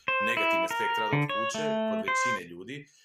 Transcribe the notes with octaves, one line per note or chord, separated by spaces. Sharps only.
C5
E4
A#4
D3
C#5
A3
C5